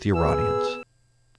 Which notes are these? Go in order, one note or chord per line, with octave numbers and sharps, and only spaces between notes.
B3 G#4 E6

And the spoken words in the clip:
the Iranians.